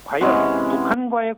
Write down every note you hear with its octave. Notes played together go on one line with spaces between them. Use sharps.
C3 E3 G#3 C#4 F#5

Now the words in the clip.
과연 북한과의